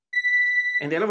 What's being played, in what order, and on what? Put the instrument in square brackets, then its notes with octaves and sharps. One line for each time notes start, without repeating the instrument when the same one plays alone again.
[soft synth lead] B6